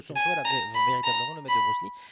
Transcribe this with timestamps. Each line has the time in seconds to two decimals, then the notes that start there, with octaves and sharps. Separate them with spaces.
0.16 G#5
0.46 A#5
0.74 B5
1.04 A#5
1.48 B5